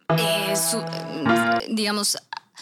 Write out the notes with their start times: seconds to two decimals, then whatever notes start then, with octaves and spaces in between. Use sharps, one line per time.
0.10 E3
1.26 A#2 F4